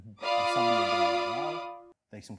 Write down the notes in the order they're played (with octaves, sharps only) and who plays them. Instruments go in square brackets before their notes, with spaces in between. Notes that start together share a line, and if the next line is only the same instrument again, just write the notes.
[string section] F4 D5 F5 B5 D6 D#6